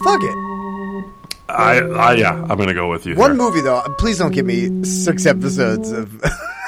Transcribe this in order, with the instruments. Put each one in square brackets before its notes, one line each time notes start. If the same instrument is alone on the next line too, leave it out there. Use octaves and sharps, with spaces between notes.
[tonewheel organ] G3 A#5 [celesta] C#6
[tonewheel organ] E3 [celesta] F#4 B4 C5
[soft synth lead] C#5
F#3
A3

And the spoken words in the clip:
Fuck it. I, I yeah, I'm gonna go with you. One here. movie though. Please don't give me six episodes of.